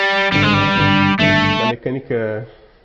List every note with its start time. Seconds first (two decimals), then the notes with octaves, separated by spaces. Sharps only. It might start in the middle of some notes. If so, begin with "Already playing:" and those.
Already playing: G3
0.32 G#1 G2 D3 G3
0.43 G#3
0.54 G3
0.76 G#1 G2 D3
1.19 G#1 G2 D3 A3